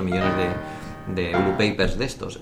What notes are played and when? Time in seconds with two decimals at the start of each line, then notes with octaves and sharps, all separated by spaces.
0.12 F5
0.21 D#2 D#3 G3 D#5
1.34 D2 C3 G3 F5